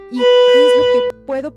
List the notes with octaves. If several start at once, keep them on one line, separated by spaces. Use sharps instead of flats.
B4